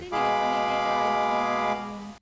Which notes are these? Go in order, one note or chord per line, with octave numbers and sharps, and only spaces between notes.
B2 G#3 G#4 F5 B5 D6